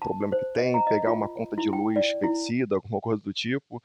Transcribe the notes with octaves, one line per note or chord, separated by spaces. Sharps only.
A5
C5
D#5
A#5
D#5
F4
E4
G5
D5
E4